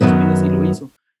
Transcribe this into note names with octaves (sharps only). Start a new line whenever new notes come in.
F#2 A#2 D#3 F#3 B3